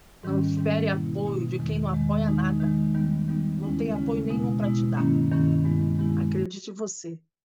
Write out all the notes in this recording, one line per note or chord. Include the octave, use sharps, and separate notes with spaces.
G#2 D#3 G3 C#4
G#2 D#3 G3 C#4
B2 A#3 E4
B2 A#3 E4
E2 D#3 G#3
E2 D#3 G#3
D#3 G#3 D#4
D#3 G#3 D#4
D#3 G3 B3 D#4
D#3 G3 B3 D#4
D#2 C#3 G#3 C#4 E4
D#2 C#3 G#3 C#4 E4
B2 G#3 B3 E4
B2 G#3 B3 E4
G2 D#3 A#3 C#4 E4
G2 D#3 A#3 C#4 E4
G2 D#3 G#3 B3 E4
G2 D#3 G#3 B3 E4